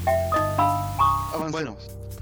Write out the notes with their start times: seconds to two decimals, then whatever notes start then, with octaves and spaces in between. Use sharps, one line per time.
0.07 E5 G5
0.32 D#4 D#5 D#6
0.58 D4 F5 B5 E6
0.99 G#5 A#5 C#6 D#6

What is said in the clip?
avancemos.